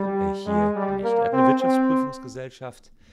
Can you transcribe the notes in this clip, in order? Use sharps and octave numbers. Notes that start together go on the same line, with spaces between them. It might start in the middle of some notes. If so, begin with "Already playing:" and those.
Already playing: G3
G#3
G3
A#3
C4
C4